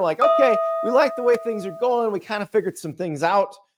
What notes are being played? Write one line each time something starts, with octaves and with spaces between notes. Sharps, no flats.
E5 D#6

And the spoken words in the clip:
Like, okay, we like the way things are going. We kind of figured some things out